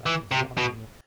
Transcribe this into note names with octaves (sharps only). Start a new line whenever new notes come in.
E3
C3
B2